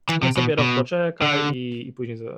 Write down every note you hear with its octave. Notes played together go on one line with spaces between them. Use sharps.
E3
C3
B2
B2
D3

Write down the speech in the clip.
Niech sobie rok poczeka i, i później